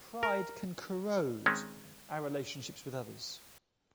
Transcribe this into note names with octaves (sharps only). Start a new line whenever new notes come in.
A#4
D#3 G#3 C4 C#4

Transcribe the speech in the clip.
Pride can corrode our relationships with others.